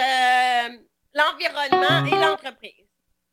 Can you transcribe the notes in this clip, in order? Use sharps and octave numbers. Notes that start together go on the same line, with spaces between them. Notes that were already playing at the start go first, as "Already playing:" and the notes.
F#4
C#3
G4